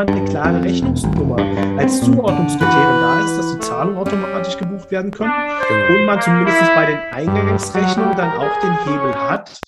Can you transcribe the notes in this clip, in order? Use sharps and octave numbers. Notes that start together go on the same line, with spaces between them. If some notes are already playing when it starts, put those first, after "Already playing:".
G2
F2
E1
G#1
E1
G2
G2
C4
A#2
D3
E3 F#4 B4
A3
G3 C#4
D4
C5
A#3
E4
G2
F#3
G3
A#4
G#4
C#4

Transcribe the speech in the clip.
eine klare Rechnungsnummer als Zuordnungskriterium da ist, dass die Zahlungen automatisch gebucht werden können genau. und man zumindest bei den Eingangsrechnungen dann auch den Hebel hat,